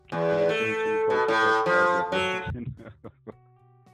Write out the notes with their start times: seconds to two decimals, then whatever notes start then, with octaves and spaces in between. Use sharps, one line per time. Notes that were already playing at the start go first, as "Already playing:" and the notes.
0.12 E2
0.49 A3
1.10 B2
1.28 A2
1.66 F3
2.12 F#3